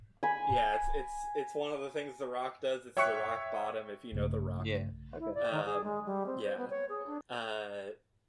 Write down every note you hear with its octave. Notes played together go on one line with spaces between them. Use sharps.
G#5 B5
C#5 E5 G5 C#6 F#6 C#7
A#1 G2 C#3 A3
E4
D5
D#3
G#4
G#3
G3
C4
C5
B3
C#5
G#4
D4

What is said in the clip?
Yeah, it's it's it's one of the things the Rock does. It's the Rock bottom, if you know the Rock. Yeah. Okay. Um, yeah. Uh,